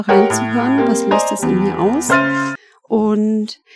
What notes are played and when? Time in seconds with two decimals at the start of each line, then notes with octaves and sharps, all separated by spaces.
0.08 G#3 G4 A#4 C#5 F#5
0.30 A2
0.77 G3 A#3 C4
1.11 C5 D5 D#5 G#5 A#5 C6
1.39 E2 G3
2.09 C#3 C5 E5 F6 A6 D#7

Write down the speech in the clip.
reinzuhören, was löst es in mir aus? Und